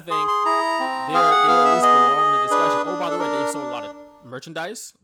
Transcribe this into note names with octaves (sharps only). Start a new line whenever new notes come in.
G#4 C6
C6
E4 A#5
C4
G#4 F5
F#5
B3 F5
E5
G#4 D#5
G#4
D4 B4
D4
A4
D4 A#4
D4